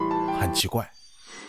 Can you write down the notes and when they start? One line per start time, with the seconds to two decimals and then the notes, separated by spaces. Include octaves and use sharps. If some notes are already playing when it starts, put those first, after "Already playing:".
Already playing: A2 E3 G3 B5 C6
0.11 A5
0.28 G5